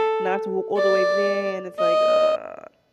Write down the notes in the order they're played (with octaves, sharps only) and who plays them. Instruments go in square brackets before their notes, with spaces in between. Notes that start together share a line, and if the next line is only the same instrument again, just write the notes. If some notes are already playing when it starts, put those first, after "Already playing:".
Already playing: [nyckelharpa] A4
D5
D#5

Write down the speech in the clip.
and I have to walk all the way there, and it's like, uh."